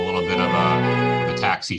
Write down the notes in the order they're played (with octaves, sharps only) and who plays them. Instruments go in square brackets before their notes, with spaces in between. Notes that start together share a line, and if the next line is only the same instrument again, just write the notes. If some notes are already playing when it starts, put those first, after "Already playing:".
Already playing: [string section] A4
B2 F#3 B3
G#4